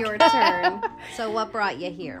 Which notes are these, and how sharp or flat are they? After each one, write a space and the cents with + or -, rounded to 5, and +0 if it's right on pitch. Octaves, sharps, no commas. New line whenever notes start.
A#4 -45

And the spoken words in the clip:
your turn. so, what brought you here?